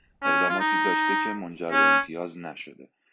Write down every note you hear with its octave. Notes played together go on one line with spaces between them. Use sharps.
C#4
F4
D#4
C#4